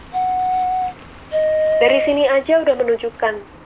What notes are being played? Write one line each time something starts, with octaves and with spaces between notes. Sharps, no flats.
F#5
D#5